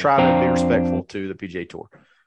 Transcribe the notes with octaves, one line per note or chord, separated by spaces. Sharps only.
F2 D4 C5 F5 G5 A#5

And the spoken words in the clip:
try to be respectful to the PGA Tour.